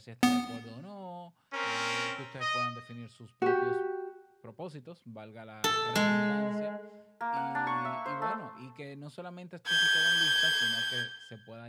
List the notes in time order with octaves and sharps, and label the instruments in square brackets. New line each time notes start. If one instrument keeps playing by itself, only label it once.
[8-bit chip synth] B3
[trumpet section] C4 C#4 A#4
D#5
[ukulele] F#4 G4
[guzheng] A4
G#3
[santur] A#3
F#5
D4
C#6
E5
C5
A3
[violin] G6 G#6